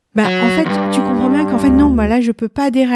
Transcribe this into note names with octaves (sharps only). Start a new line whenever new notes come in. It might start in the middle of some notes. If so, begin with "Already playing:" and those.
F#3
E2 G2
D2